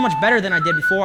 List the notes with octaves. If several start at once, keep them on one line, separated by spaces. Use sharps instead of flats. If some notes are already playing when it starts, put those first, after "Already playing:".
Already playing: A5
F#6
E6
F#6
F#6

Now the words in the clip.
much better than I did before